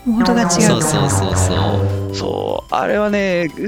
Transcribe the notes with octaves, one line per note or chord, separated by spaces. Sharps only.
F#3
F3
D#3
E3
D#3
C#3
G2
F#2
G2
G#2
G2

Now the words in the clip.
モードが違うそうそうそうそう。そうあれはね